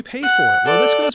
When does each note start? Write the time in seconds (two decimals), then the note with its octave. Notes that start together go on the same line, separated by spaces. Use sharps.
0.23 F#5
0.65 A4 D5